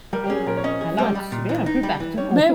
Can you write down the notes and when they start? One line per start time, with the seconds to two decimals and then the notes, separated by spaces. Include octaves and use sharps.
0.13 G3 A#4
0.24 G4
0.30 C#4 G#4
0.46 A#2 A#4
0.57 C#5
0.64 C#4 D#5
0.81 G#4
0.98 G3
1.15 G3
1.32 A#2
1.49 E3
1.66 D#4
1.83 G3
2.00 E3
2.17 G3 C#5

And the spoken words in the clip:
Euh, Alors, voilà. tu es un peu partout. On, Ben